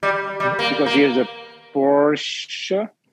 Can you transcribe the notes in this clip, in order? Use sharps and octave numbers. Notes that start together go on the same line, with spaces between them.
G3
G3
A#3
A#3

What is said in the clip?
Yep. because here's a Porsche.